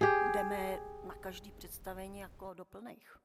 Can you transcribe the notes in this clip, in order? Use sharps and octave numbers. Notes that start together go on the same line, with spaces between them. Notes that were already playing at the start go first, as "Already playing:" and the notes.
G4 G#4